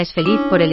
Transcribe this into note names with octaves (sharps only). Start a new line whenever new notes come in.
E4
C#4 D4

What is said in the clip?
es feliz por el